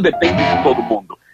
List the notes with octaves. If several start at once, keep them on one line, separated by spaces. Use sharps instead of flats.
F5
F#2 D#5
E5
F2 F5
F#5
G5
G#5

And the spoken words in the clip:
depende de todo mundo.